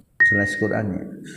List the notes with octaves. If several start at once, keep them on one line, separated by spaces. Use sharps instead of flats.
A#6